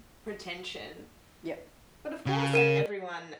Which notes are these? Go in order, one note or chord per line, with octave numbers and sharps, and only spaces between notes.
C#3
A#4 D#7 E7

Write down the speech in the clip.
pretension. Yep. But of course, like everyone